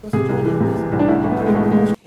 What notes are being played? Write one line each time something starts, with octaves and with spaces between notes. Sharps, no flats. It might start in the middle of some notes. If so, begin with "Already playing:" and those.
C3 G#4
C2
E3
C3
E3
C2
D4
A1 E4
A1
B3
A2
G#3
A1 A3
G#3